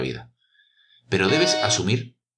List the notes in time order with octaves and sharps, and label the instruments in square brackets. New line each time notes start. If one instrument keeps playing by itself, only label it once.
[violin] D#4 [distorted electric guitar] F#4